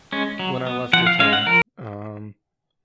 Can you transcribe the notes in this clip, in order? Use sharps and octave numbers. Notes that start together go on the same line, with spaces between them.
G#3 C#4
F#3
B3
F3 F#5
F5
G#3 C#4 F5
F#5
F3 A#4